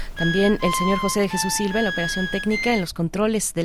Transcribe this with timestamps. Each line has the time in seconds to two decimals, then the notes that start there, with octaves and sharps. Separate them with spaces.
0.18 G#6
0.61 C6
1.31 A5
1.71 G#6
2.51 C7